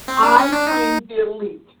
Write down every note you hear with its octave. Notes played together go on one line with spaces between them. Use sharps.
C4
D4
C#4
D4
D#4